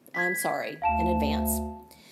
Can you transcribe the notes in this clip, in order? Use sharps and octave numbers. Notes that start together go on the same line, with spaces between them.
G#6 B6
D2 F5 A5 E7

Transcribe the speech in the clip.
I'm sorry in advance.